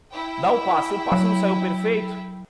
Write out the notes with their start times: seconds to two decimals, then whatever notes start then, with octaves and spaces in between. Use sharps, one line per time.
0.11 E4 G5
1.12 F#3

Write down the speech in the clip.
dar o passe. O passe não saiu perfeito,